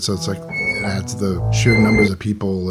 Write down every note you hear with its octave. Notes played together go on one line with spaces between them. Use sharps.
E3
C#7
B2
A1
C7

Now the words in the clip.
So it's like it adds the sheer numbers of people.